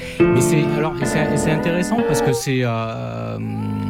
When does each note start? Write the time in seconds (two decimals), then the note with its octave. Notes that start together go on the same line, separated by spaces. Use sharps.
0.20 D3 F3 A3 A4
1.02 C#2 F#2 G#3 A3 B3 D4
1.98 A#3 C#4 D4 A#4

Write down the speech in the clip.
Mais c'est alors et c'est intéressant parce que c'est euh,